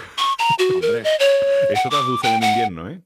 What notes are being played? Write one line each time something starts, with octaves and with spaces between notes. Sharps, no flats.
C#6
A#5
F#4
A#4
D#5
C#5
F#5
D6
G5
F#5